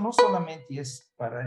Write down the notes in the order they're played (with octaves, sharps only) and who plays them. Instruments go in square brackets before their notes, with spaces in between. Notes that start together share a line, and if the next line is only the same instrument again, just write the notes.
[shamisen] B4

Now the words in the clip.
no solamente es para